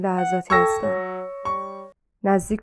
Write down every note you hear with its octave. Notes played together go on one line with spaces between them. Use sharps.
F#5
A4 G5 A5 C#6 E6 G#6 A#6
F#3 C#5
G3 C#6